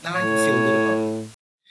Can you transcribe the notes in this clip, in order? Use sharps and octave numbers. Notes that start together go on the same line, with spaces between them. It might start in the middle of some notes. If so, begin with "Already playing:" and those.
A2 C#5